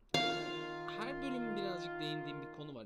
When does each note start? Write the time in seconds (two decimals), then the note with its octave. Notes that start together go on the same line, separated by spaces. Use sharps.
0.14 D#3 F4 F5